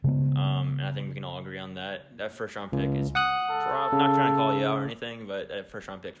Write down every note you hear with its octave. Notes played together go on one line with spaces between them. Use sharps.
C#3 G#3 B3
C#2
F#5 D#6 F#6
A4
C#3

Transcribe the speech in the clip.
um, and I think we can all agree on that. That first round pick is prob not trying to call you out or anything, but that first round pick is